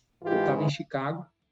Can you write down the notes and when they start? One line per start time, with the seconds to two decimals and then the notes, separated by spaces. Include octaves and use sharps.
0.23 G#2 E3 G#3 F4 G4